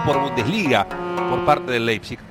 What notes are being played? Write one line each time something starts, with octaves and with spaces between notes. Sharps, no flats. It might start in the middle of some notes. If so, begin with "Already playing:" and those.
Already playing: E3 A#3
F#3
C#3
F#3
C#3 F3
F#3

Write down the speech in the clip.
por Bundesliga por parte del Leipzig.